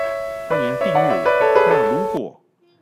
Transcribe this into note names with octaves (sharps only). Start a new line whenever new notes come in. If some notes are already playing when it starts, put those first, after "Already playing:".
Already playing: C#5 E5
B4 D5
C#5 E5
D5 F#5
C#5 E5
B4 D5
A4 C#5
G#4 B4
A4 C#5